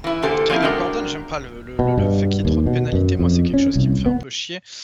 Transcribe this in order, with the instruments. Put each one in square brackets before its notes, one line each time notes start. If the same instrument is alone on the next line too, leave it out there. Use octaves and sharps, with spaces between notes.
[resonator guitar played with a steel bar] E3 E4
A#2 D3 G4 A4 C5
F3 A#3 C4 E4
G#3 D4 F#4 A#4 G5
[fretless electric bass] B2
G2
D#2
B2
F#2
F2
C#4
C2
B3